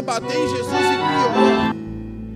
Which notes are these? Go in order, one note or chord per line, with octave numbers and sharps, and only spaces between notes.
F#4 B4
C#4 F#4 F#5 A5
D#3 B5
A3 C4 E4 G4 C5 A5